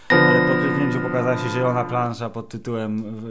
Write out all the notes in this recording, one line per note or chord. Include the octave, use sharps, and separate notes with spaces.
D3 F3 B3 A#6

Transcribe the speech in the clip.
ale po kliknięciu pokazała się zielona plansza pod tytułem